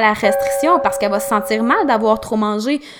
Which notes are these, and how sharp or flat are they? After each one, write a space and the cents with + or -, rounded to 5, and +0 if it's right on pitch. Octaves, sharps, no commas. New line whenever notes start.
C#5 +0 G5 +0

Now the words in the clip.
la restriction parce qu'elle va se sentir mal d'avoir trop mangé.